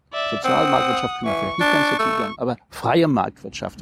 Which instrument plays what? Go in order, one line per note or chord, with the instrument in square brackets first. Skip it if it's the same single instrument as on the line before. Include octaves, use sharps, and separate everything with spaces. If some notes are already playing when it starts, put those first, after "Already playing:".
[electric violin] D5 E5
[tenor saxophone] C4 [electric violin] F#5 D#6
[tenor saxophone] E3 [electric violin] C#6
[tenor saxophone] D4
A3